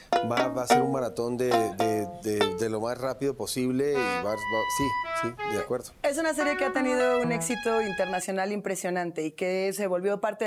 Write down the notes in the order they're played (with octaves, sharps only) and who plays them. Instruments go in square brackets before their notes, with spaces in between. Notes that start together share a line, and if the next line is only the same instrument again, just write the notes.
[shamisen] F4 B4
C#4 D#4
B3 A#4 F#5
C4 F4
F3
A4
[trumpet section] B3
B5
E4
G#4
[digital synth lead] F#4
D4
E5
E3
G#5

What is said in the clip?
va, va a ser un maratón de, de- de- de lo más rápido posible. Y va, va- sí, sí, de acuerdo. Es una serie que ha tenido un éxito internacional impresionante y que se volvió parte